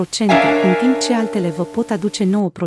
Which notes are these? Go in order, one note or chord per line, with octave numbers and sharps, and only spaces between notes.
D4 A#4 C#5 E5 F5 G#5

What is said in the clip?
6%, în timp ce altele vă pot aduce